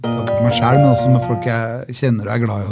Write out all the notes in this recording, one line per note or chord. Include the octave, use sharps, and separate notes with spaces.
A#2 D#5
G3
A#2 F5
G5
G3 F5
A#2
F3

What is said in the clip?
ikke på meg sjæl, men også med folk jeg kjenner og er glad i.